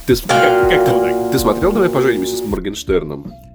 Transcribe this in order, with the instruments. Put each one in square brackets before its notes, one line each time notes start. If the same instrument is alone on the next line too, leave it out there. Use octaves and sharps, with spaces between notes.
[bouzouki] A#2 F#4 F5 G5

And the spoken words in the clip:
Ты, Как-то, как-то вот так. ты смотрел «Давай поженимся» с Моргенштерном?